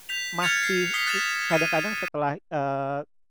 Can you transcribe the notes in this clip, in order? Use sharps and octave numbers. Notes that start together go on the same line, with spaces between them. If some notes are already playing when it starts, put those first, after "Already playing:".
G6 B6 F7
F6 F#6 G#6 A6 C#7 F7
C7
D#6 B6 C7 G7
D#6 F#6 A6 B6 E7 F7
F6 C7 D#7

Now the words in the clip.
masih kadang-kadang setelah uh,